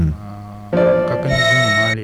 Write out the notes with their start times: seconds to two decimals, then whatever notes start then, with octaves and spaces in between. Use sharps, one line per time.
0.73 F3 D5
1.31 E5 A#6 C#7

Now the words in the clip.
Мгм. а, как они занимали